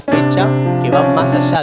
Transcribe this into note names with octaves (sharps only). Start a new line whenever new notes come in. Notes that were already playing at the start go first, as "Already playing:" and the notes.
C#4
C3 D4
C3
F3
F3 C#4
C3
D4